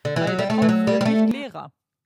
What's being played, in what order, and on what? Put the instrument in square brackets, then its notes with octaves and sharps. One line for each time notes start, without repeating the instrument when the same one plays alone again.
[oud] D3
E3
F#3
G3
A3
E3
F#3
G3
G3
A3